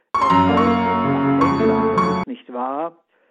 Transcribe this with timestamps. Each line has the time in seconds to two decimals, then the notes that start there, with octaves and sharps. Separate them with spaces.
0.14 C#6
0.22 C6
0.30 F#2 A#5
0.49 A#3
0.57 C#6
0.66 A#3
0.86 A#3
1.04 C#3
1.23 C#3
1.41 F2 C#6
1.59 A3
1.79 A3
1.97 F#3 C#6